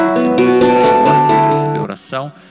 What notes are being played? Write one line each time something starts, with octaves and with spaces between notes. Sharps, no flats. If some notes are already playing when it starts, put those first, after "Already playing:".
Already playing: F#3 E4 F#4
B3
B2 F#4
B2 D4
A3 D4
D3 D4
A3 E4
D3